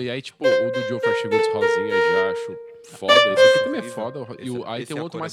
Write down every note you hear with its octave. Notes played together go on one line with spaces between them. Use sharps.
C5
C5
A#4
A4
A#4
A#4
D5
C5